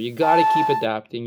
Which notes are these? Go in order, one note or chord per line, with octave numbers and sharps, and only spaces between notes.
A5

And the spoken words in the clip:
You got to keep adapting.